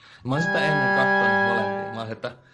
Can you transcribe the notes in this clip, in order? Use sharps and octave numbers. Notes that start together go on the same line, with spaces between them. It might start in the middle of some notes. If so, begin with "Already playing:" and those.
G3 G#5